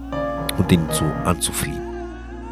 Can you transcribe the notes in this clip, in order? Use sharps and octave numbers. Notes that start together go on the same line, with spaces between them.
C#3 D5
E1
D#2
E3 D#5
C#3